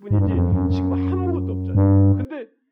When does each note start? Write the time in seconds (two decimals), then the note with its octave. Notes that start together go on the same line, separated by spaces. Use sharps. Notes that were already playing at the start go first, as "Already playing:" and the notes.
0.11 G#2
0.18 G2
0.27 F#2
0.34 F2
0.52 F#2
0.70 F#2
1.75 G2